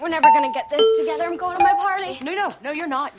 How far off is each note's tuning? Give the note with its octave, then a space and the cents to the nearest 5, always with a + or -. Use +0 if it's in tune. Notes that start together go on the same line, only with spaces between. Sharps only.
A5 +35
A4 +20
G5 +40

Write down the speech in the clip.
We're never gonna get this together. I'm going to my party. No, no, no, you're not.